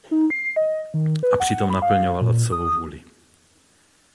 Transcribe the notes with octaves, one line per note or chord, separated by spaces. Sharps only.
D#4
C7
D#5
D#3
B4
F#5
B5
F5
A#2
D#6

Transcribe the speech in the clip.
A přitom naplňoval otcovou vůli.